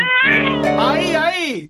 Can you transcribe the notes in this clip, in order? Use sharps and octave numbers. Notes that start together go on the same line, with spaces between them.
D2 C3 F#3 G#3
D5 D#5 F#5